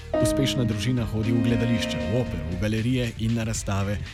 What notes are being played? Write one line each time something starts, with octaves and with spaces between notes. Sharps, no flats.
G#3 D#4 D#5
A#3 C4 C5 D#5